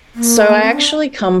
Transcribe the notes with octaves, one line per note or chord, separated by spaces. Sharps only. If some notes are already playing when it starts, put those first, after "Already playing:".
A#3
A3
A#3
C4
D4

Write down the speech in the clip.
so I actually come